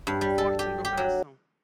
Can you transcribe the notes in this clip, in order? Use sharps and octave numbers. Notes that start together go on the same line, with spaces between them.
G2
G3
A4
G4
G4
F#3